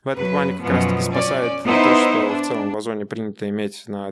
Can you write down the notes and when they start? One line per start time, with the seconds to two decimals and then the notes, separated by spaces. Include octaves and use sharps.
0.15 F#2 F#3 B4
0.61 F#2 B2 F3 B3
1.12 C#4 D5
1.65 B3 D#4 E4 B4 C5
2.27 D4